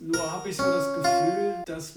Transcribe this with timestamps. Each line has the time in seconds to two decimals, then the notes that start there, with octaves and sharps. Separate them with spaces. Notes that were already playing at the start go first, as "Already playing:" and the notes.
0.14 A#4
0.59 C#4
1.04 F4